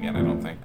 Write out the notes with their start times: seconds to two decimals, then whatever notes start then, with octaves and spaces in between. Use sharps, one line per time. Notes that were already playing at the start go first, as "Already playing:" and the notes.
Already playing: A3
0.15 E2 C3 F3